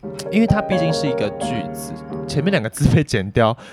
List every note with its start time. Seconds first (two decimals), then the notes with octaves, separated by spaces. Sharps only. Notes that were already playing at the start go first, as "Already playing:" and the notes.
0.03 D#2 C#3 G3 A#3
0.26 A#4 C#5
0.48 D#5 G5
0.71 D#2 C#3 G3 A#3 C#5 F5
0.89 A#4 C#5
1.06 A#4 C#5
1.23 A#4 C#5
1.41 D#2 C#3 G3 A#3 C#5 F5
2.10 D#2 C#3 G3 A#3